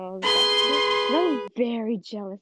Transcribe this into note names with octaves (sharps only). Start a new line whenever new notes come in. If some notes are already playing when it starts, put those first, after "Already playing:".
G#4 B4 C6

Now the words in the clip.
I was like, because I was very jealous.